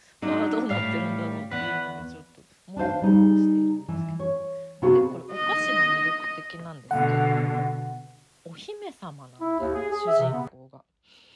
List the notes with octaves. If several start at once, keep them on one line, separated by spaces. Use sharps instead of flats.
F#3 D4 D#4
A2 G3 F5
E2 B4 F#5
D4 B4 C5 F5
G3 D#4 G#4
E3
C#5
C3 B3 F4 F#4 G#4
D#5
B2 D3 F#5
E4
D#2
G#4
G#4
E5
C3
B3